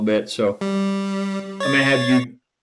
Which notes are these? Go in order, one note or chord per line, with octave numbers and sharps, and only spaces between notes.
G3
C#5 A6